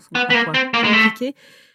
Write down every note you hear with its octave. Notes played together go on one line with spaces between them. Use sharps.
B3
B3
A#3
C4
A#3
G#3
A3